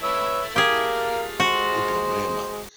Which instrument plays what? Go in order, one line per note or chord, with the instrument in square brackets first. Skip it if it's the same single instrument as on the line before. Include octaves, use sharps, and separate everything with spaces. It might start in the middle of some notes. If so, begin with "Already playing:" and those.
[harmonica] B4 C#5 E5
[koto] G4 G#4 [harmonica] A#4 F5
[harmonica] G#3 C5 [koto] F#4